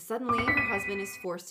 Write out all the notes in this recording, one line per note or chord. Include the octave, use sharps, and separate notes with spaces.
D6
C#7
B6
D#7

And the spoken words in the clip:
suddenly, her husband is forced